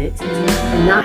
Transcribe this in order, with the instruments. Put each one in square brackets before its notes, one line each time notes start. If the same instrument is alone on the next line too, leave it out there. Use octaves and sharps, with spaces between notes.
[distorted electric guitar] F3 F4 [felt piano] G3 B4
[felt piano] A#4 F#5 [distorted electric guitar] C5 D5
[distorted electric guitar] A#3 E4
[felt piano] D#4 G#4 [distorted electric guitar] C5 F5